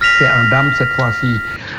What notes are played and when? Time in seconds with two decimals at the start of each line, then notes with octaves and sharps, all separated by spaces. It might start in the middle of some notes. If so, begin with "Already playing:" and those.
0.01 F6 A#6 B6 F7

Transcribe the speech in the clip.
C'est en dame cette fois-ci.